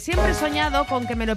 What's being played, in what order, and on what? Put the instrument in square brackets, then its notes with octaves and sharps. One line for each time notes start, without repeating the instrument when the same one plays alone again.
[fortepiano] G#3 [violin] F#5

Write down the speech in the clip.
siempre he soñado con que me lo